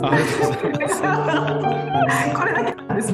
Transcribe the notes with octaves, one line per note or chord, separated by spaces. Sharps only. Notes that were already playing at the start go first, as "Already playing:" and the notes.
Already playing: C3 F3 A#3
D4
D4 G5
D4
D3
D3
A#3 G5
C3 F5
D4
A#3